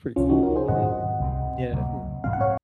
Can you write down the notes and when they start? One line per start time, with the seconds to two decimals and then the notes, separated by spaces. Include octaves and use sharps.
0.16 C#2 C3 F3 C#4 F4
0.29 D#4 F#4
0.43 F#4 A#4
0.56 G#4 C5
0.68 G#2 D#3 F#3 C4 D#5 F#5
1.20 C2 C3 F#3 C4
1.72 C#2 C3 F#3 A#3
2.24 G#2 F3 C4 F5
2.33 F#5
2.41 C#5 F5